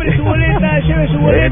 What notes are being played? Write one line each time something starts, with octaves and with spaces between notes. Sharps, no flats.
C#3
G#2
B2
C#3
F#3
D#3
D#3
D#3
D#3
D#3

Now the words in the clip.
su boleta, lleve su